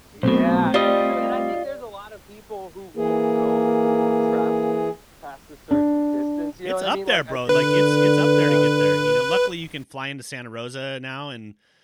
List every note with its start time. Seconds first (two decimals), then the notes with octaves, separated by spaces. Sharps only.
0.23 B1 B2 A3 C4 C5
0.74 G3 F4 D#5
2.97 E3 A#3 G#4
5.71 D4
7.49 D3 B4